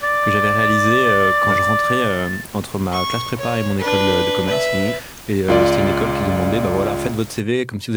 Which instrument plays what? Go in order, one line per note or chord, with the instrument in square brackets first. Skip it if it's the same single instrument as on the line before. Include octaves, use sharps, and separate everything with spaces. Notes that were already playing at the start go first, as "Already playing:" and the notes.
[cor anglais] D5 [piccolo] A6
[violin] C#6
C#5
D4 B4
B4 E5
[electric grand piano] C#2 F4 D5